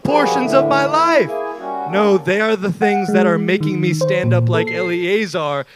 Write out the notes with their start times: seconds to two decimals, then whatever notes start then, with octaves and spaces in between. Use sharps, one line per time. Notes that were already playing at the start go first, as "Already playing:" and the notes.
0.04 F3 G3 A#3 B3 F#4 G#4
0.38 A2 D3 E3
0.89 E4
1.24 A#3 E4 G#4
1.58 G3 C#4 F#4
1.89 A#3 C#4 D4 A4
2.82 F#5
3.08 G#3
3.60 D#3
4.01 C5
4.24 A#2
4.54 A4
4.67 C7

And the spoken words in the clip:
portions of my life? No, they are the things that are making me stand up like Eleazar